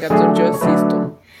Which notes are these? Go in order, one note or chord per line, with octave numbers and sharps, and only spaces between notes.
D3 F#3 A3 G#4
A4
C#5
D3 F#3 A3 B4